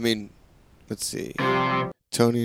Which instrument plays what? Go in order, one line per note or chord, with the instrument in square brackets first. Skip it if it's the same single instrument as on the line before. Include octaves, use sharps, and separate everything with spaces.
[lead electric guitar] C3 [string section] F3 G3 G4 [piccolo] C6